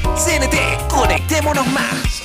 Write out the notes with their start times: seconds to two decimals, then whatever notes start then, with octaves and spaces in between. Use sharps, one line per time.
0.04 D#4 F#4 B4 D5
0.56 G#4 E5 G5 C6
0.94 D#4 G4 F#5 A5